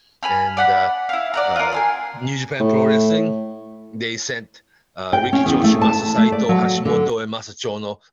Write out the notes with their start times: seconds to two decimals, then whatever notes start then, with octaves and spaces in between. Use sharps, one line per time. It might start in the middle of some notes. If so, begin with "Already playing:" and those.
0.23 G#5 B5 F6
0.57 D5 F#5 B5
1.09 E4 F5
1.34 D5 F#5 A#5
1.56 F4 A#4
1.72 G#5 A5 C6
2.60 A2
5.13 G5
5.33 C#4
5.46 E2
5.64 A3
5.81 A5
6.17 A3
6.32 D5
6.49 F#3
6.85 D3